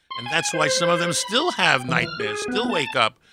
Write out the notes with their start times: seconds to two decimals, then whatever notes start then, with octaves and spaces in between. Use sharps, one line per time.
0.11 C6
0.26 G#5
0.54 C5
1.16 B5
1.40 B5
1.62 G5
1.88 E3
2.03 F6
2.20 G#4
2.48 B3
2.70 A5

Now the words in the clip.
And that's why some of them still have nightmares, still wake up.